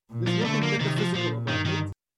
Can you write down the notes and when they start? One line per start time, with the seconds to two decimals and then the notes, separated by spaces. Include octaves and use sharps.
0.10 A#2
0.27 F3
0.41 G3
0.45 D3 A3
0.63 A#3
0.80 C3 D#3
0.98 F3
1.14 A#2 F3
1.48 G2 D#3
1.66 D#3